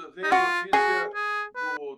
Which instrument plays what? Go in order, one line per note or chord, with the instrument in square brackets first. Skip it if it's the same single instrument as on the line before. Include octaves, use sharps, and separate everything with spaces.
[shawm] D#4
[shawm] F4 [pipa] F#4
[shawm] F#4 [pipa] G#4
[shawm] G#4
B4